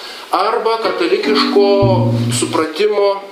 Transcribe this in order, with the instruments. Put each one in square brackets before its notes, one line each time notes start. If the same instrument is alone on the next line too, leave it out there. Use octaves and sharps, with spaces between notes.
[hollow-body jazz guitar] F#4 A#4 C#5
B3 D4 G#4
[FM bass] A#2